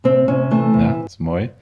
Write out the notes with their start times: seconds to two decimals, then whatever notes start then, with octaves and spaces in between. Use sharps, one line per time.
0.04 C3 C4
0.28 C3 C#4
0.51 E3 A3
0.74 C3